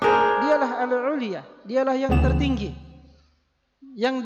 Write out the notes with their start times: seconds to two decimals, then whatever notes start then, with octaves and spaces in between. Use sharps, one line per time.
0.02 D4 G#4 A#4 C5
2.09 D2 C#3 E3 B3 E7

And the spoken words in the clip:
dialah al-ulia, dialah yang tertinggi. yang